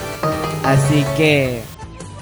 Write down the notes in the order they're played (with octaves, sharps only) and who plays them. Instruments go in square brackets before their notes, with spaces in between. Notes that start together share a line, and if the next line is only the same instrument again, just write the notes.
[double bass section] D#3 [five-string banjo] D#5
[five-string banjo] G#4
[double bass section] C#3 [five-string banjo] D#5
[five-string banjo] C#4
C#4